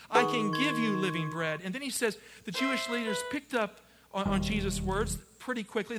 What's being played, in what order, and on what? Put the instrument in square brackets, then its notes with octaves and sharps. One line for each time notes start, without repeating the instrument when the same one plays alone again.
[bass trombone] D#3 [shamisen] G#4 B4 F#5 [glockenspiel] C#6
[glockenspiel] C6 G#6
[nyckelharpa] C5 E5
B4
[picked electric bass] E1 D#2 G3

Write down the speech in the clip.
I can give you living bread. And then he says, The Jewish leaders picked up on, on Jesus' words pretty quickly.